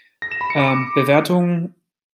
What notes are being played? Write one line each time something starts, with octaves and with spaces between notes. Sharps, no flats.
A#6
E7
B5
C#7
D6